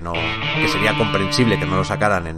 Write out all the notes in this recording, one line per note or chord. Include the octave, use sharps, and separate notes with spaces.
A2
D3
D#3
D3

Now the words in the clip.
no, que sería comprensible que no lo sacaran en